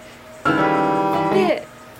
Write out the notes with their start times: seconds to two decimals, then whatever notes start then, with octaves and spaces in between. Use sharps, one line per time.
0.45 C#2 D#3 E3 A5 E6 F6
0.58 G3 A4 B4 C#5
1.13 E3 E4 A5 B5
1.31 G#3